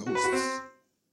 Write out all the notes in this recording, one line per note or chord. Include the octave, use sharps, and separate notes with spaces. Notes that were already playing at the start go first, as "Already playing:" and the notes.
F#4
B4
F#4
C4